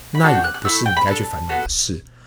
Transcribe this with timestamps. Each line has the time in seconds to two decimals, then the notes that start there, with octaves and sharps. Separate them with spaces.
0.15 B5
0.23 D4 F#4 A4 A5
0.34 G5
0.44 F#6
0.54 F#6
0.65 A3 E4 A4 E6
0.86 G5
0.97 B5
1.07 D4 A4 A5
1.49 B3 F#4 A4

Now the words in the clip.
那也不是你该去烦恼的事。